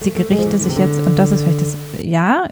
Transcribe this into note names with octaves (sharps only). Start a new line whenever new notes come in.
A3
A3
G#3
F3
E3
D3
C3
D3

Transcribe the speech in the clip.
die Gerichte sich jetzt, und das ist vielleicht das, ja,